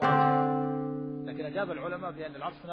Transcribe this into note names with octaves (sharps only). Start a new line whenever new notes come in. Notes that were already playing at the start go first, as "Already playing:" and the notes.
D3 C4 D5